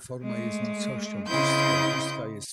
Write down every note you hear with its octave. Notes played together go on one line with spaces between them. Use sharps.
G#3 A3
C#3 C4 E4 D#5 C6 G6